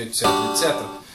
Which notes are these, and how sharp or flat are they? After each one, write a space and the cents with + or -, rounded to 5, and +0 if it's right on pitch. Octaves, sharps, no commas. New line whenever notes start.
G3 +0 D4 -5 F#4 +15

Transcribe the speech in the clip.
etc, etc,